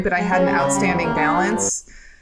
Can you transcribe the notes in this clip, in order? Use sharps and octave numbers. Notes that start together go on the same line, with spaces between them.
G#3
C#4
G3
C#3
G3
E2
A#3
D4
F3
G2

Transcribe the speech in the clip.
But I had an outstanding balance